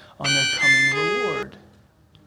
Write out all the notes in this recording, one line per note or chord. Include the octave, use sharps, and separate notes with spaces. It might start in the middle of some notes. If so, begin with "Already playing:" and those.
G5 F#6
A6 C7
G#4